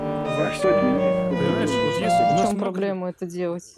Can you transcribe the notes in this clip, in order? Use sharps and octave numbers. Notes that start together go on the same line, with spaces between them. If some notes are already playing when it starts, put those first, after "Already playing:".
Already playing: D#2 D3 G3
D#5
G#2 D#3 G3 D5
C#5
A2 F3 B4
B4
A#2 G3 F5